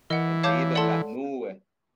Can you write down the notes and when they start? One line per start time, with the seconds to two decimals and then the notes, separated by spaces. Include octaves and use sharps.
0.10 E3 A#4 D#5 F#5
0.43 C#5 F5 A5 D6 G6
0.75 A4 D5 F#5 A5 C6